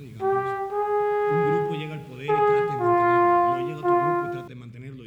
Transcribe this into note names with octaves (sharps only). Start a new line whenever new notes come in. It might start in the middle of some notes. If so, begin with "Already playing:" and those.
G4
G#4
G#4
F4
F4